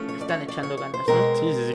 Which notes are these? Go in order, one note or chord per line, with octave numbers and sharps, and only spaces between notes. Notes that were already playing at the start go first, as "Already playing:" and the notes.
Already playing: F3 A3 C#4
C#5
D5
C#5
D5
C#5
C#5
C5
B2 G#3 C4 A#4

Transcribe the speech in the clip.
le están echando ganas, ¿no? Sí, sí, sí,